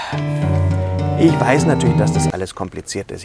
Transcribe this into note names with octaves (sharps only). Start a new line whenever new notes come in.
D3 E4
F#2
F#2
D3
C3 A#4
E2 A4
D#3 G#4
D#3 G4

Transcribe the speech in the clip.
ich weiß natürlich, dass das alles kompliziert ist.